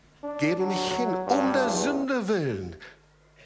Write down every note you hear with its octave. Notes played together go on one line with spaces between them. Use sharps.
D4
F#3
F#3
G2
E2